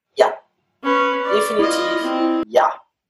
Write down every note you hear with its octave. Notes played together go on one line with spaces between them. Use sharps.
C#4 B4
D5
E4 F4 D#5
C4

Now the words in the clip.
Ja, definitiv ja.